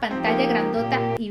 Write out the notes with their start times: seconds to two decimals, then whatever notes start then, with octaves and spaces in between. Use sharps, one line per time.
0.10 F3 C4 D#4 G4
0.27 A#3
0.77 A#2 A#3 G4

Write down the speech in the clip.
pantalla grandota y